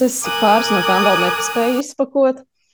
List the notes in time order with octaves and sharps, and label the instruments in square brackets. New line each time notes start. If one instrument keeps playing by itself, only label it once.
[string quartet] A#4 G#5 D6 D#6 F#6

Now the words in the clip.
Es pāris no tām vēl nepaspēju izpakot,